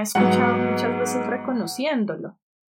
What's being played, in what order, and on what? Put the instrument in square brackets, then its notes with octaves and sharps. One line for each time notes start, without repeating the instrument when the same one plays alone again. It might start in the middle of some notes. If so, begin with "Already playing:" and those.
[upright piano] G#2 F#3 B3 F#5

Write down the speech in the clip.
escuchado muchas veces reconociéndolo.